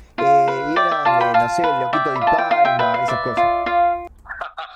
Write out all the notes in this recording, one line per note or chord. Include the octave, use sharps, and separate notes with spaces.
F4 F5
B4
D5 E5 G5
E5 G5
F4 F5 A5
G5 B5
F4 F5 A5
B4
D5 E5 G5
B5
F4
A5
G5
F4 F5
E5 G5
B4 E5 G5
F5
D5 E5
F4
F4 F5